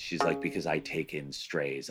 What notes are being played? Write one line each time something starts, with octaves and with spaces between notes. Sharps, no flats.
C#3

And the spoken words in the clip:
She's like, Because I take in strays.